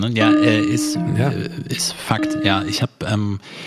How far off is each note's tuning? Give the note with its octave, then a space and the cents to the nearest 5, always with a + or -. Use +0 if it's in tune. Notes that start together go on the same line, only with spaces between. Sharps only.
D#4 -45
F3 -30
D#4 -15